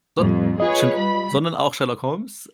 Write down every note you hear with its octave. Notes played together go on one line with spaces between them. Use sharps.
F2 A2 G3
F4 G#4 B4 C#5 D#5
G3 B5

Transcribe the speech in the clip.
So, sondern auch Sherlock Holmes.